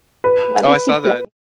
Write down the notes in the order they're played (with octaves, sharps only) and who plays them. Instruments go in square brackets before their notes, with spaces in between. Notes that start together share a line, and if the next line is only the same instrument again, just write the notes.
[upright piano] B4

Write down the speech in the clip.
What Oh, I saw pla- that.